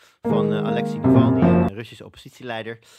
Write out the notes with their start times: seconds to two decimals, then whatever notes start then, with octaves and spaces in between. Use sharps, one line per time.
0.25 A#3
0.29 D#3 G#3
0.67 A#3
1.04 F#2 C3
1.15 A#2
1.23 C3
1.42 F#1 F3